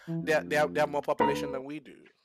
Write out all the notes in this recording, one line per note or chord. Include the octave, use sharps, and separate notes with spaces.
E3
F2
D2 B4 A#5 B5